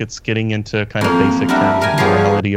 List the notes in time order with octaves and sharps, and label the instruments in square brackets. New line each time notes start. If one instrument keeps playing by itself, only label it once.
[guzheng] F2 A#3
G3 B3 D4 A#4 E5
A#4 G5 G#5
F3 B3 G4 G#4 C#5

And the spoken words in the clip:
it's getting into kind of basic terms of morality